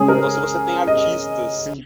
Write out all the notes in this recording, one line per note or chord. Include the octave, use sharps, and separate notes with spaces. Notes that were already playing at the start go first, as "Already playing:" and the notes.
Already playing: C#3 G#3 C#4 G#4
A#4
D#5